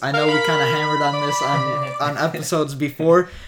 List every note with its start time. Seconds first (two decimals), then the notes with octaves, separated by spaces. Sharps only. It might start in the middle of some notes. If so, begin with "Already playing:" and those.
0.14 A#4 F5
0.29 B5
1.14 D5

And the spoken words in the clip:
I know we kind of hammered on this on on episodes before,